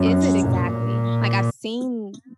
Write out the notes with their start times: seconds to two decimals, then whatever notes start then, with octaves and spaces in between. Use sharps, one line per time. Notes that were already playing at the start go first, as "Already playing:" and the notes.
Already playing: F#2
0.45 A#2